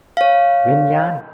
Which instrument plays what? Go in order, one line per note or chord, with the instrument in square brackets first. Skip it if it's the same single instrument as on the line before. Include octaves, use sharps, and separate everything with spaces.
[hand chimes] C#5 F5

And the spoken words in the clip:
วิญญาณ